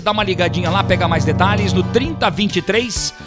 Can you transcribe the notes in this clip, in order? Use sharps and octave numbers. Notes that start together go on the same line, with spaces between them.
F#2 A#2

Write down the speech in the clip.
dá uma ligadinha lá, pega mais detalhes no 3023